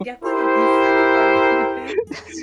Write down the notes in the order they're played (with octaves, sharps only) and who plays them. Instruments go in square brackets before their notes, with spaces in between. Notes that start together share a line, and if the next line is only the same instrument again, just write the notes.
[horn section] E4 G4 A#4 C5